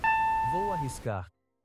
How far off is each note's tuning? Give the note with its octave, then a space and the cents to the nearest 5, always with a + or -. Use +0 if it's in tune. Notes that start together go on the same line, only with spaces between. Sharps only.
A5 +15